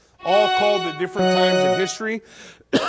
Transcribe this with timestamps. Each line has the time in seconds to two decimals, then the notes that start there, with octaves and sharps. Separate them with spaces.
0.23 F#4 F#5
1.19 F#3 D#5 F#5 F#6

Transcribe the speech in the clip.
all called at different times in history,